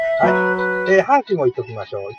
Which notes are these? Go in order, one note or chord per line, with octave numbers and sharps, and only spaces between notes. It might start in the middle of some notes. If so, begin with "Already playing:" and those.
Already playing: E5
F#3 B4
B4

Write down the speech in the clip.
はい。えー、阪神も言っときましょう。